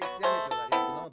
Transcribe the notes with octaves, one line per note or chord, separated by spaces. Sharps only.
F#3 B3 F#4
G#3 A3 C5
A4
B3 C4 E4 A4